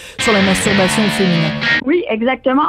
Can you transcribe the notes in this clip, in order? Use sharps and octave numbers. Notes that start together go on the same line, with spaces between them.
E3 C4
F#2
D2
A#3 D#4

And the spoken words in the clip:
sur la masturbation au féminin. Oui, exactement.